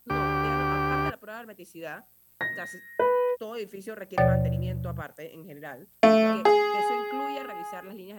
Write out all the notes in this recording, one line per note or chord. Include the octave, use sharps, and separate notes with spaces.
D2 G4 D6
A#6
B4
D#2 B2 F3 C#5 D5 A6
A3
G#4